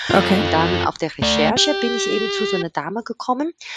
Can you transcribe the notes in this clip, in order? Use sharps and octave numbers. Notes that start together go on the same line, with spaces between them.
F4 A4
A3 D5
G4